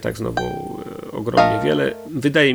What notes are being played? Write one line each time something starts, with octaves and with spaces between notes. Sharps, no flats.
G5
A3 A#4 D#5 F5